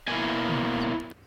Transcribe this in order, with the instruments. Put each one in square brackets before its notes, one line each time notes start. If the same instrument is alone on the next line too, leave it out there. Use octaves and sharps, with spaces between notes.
[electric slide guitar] B2 A#3 E4 G#5